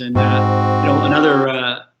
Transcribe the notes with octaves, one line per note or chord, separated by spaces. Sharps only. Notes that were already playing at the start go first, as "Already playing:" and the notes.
G#2 C4 F#4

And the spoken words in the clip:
And uh, you know, another uh,